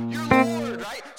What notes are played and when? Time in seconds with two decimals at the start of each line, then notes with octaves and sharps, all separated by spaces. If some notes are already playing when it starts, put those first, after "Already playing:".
Already playing: A#2
0.31 A#3 C4